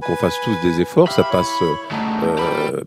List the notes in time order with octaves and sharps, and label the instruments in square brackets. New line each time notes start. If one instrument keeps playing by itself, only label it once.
[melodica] B4 G#5
[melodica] G4 E5 F5 [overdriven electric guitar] B5
[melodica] E4 C#5
[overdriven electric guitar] C#3 A3 [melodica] D4 D#4 F#4
[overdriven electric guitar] G4 B5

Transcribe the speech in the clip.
qu'on fasse tous des efforts. Ça passe euh,